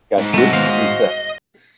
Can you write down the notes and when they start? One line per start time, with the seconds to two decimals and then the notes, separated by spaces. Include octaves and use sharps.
0.18 G#2
0.34 G3 A3 C4 F#4
0.53 D#3 B3 F#4 C5 F5
0.70 D#5